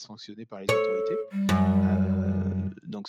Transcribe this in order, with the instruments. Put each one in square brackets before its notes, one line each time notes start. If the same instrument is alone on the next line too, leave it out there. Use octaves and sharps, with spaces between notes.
[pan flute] A4 [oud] C#5
[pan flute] G3
[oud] F#2